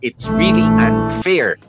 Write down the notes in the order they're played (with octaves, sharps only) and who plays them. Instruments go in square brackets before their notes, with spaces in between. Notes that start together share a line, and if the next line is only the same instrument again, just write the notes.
[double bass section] A#1 E3 A3